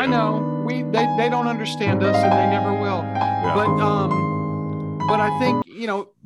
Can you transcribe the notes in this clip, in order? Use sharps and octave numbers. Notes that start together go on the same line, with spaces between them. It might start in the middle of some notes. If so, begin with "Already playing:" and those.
D#3 B3 D4 B5
G#5
G#2 G3 C4
D#5
F5
G5
G#5
G5
G#5
B5
G2 D#3 G#3 C4 C6
C6
B5
G#5
B5
B2 G#3 D4 B5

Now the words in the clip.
I know, we they they don't understand us and they never will. Yeah. But um, but I think you know